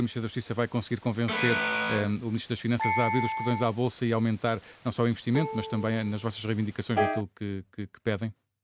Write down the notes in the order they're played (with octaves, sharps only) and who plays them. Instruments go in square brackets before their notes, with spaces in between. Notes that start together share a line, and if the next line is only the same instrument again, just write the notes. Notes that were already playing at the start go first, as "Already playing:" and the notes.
[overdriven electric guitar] A3 B4
[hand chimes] A5 A6 C7 C#7
[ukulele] A4
D#4 G4 G#4 E5